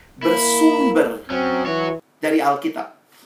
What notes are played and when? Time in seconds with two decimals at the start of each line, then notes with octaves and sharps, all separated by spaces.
0.23 A#3 E4
1.30 F#3 C4 C#4
1.66 E3 F#4 C#5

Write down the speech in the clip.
bersumber dari Alkitab.